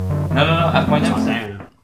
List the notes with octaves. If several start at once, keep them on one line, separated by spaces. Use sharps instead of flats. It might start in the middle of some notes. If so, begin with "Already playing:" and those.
Already playing: F#2
D3
D#3
D#3
D#3
D#3 G3
G3 A#3
A3 C4
A3 C4